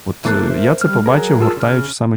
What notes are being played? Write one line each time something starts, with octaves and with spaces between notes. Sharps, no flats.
E3 A#3 A4 C5 F#6
A#4 C5 E5
G3 F6
F#3 G#4 A#4
F4 G#4 A#4 A5 E6
C#3 F6